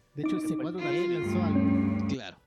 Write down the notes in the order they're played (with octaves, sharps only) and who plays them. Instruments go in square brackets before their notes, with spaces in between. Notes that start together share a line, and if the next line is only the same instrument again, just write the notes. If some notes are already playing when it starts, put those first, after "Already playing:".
[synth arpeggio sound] D#4 D6
[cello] F4
D2 G2
[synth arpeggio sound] C#4